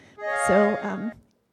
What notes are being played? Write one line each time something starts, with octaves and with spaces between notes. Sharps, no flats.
G#4 C#5 D#5 F5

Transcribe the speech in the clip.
So, um,